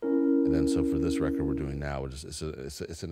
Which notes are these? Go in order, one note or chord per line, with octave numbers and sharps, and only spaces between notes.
C#4 E4 A#4